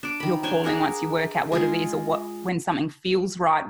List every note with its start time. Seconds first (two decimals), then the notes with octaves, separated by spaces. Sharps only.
0.03 D4 D6
0.20 D#3 B5
0.43 D4 C#5 G5 G#5
0.64 D4 G#4 A#4 F#5
1.52 G#3 F4 G#4